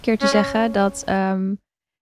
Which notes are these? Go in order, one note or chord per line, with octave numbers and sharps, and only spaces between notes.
C#4